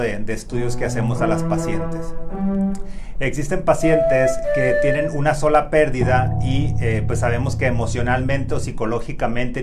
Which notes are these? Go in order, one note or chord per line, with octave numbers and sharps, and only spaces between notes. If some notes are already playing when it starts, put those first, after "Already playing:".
B2
E3
G3
E5
D5
D#2 A2 D3 E3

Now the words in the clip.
de estudios que hacemos a las pacientes. Existen pacientes que tienen una sola pérdida y eh, pues sabemos que emocionalmente o psicológicamente